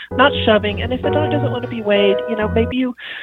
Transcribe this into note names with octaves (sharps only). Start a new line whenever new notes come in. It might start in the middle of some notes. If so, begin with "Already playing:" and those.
F#2 G#4 B4
F#2
F#2
F2
F#2
G#2 F#4 A#4
A#2
B4 D#5
F2